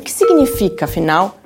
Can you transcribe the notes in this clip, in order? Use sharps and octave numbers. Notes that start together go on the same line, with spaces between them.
A#4